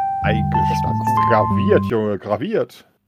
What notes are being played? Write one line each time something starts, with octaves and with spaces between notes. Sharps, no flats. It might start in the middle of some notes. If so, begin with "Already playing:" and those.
Already playing: G5
E2 D3 G3
A5
A2 A3
A5
C6
G2 G3